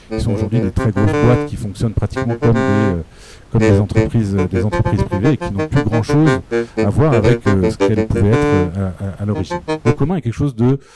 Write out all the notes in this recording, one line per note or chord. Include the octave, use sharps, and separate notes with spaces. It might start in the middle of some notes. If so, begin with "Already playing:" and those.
A2
G2
A2
A2
A#2
C3
C3
D#3
D3
C3
A#2
D3
C3
A2
G2
A2
D3
A#2
F3
F3
G3
F3
D#3
F3
D#3
D3
D#3
D3
C3
A#2
A2
A#2
A2
A#2
C3
A2
G2
A2
A#2
D3
D#3
F3
D#3
D3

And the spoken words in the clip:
qui sont aujourd'hui des très grosses boîtes qui fonctionnent pratiquement comme des euh, comme des entreprises des entreprises privées et qui n'ont plus grand chose à voir avec euh, ce qu'elles pouvaient être à, à, à l'origine. Le commun est quelque chose de